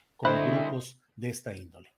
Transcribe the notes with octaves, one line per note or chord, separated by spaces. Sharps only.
C2 D3 E4 C5 D#5 E5 B5 F#6